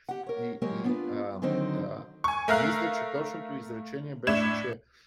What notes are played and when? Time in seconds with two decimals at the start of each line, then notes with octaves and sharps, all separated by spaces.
0.09 G4 F#5
0.27 A#4 C#5
0.62 F#3 G#3 A#3 G4 A#4 C#5
0.84 B3 D4 F4 B4
1.42 D3 D#3 F#3 C4 D#4 C5
2.24 G#5 C#6
2.48 A3 A#4 E5 F5 F#6 C7
4.27 A2 D4 E4 G#6 E7